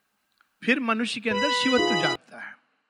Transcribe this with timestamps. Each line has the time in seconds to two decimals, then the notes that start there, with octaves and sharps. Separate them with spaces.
1.31 B4 B5
1.78 D#4 F4 G#4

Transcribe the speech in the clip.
फिर मनुष्य के अंदर शिवत्व जागता है।